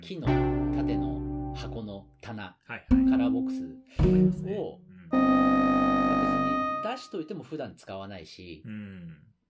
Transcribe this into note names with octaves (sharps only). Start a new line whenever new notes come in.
A#1 C3 D4 F#4 G5
C4
D#3 F#3
G1 C4 D#5